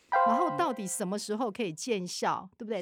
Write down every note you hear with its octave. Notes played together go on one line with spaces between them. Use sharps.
C5 F5 G5 B5